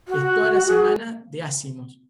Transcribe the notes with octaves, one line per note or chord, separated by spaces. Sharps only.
F#4
G#4